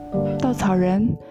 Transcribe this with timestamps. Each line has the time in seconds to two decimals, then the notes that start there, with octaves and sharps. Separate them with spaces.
0.12 G2 D3 G3 A#3 D5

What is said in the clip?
稻草人、